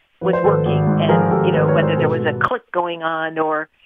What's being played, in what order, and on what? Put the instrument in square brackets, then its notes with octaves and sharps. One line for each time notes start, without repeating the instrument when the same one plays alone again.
[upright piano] F3 B4
C5
G#1 A4 B4
G#1
G#2
F3 G#4 A#4
G#1 G4 A4
G#1 B4 C#5
B4 C#5
G#2
A#4 C5
B2 A4 B4
G#3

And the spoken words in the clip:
was working and, you know, whether there was a click going on or,